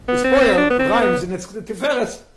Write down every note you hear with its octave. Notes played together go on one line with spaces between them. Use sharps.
B3
C4
C4
D4
B3
C4
C4
B3